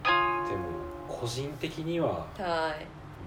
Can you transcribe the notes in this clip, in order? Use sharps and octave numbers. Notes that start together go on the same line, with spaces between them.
F4 C#5 G#5 D#6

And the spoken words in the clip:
でも個人的には、は